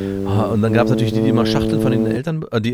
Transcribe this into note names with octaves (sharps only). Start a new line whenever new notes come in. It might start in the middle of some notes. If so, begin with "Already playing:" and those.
Already playing: G2
A2
A2